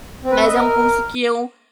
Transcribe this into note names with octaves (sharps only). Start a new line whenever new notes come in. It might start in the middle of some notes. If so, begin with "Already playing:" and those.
C4
B4
E5
D#5
A#4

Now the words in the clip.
mas é um curso que eu